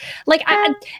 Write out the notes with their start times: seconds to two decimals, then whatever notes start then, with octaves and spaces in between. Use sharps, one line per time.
0.51 G#4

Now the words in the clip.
like I,